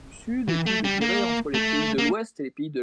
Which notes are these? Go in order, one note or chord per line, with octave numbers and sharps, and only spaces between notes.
E3
A3
G3
A#3
A3
A#3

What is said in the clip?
du Sud, et puis, je dirais, entre les pays de l'Ouest et les pays de